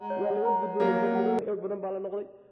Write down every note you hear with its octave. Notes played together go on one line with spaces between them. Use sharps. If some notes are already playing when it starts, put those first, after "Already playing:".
Already playing: G#3 F#5 A#5
C#5
F#5
A#5
C#5
F#3 A#3 C#5
C#5
F#5